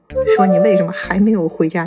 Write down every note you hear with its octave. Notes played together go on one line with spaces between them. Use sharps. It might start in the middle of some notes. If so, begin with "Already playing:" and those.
C5
A4
F#5
D5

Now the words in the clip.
说：“你为什么还没有回家？